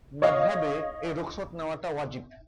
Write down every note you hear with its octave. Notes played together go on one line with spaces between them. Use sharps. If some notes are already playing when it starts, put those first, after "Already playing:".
C#5 D#5 F5